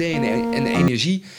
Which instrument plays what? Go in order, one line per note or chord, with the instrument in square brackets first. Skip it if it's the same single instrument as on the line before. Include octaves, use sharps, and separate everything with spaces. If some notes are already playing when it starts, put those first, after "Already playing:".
[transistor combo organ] A#3
[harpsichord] F2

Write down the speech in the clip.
en, en energie.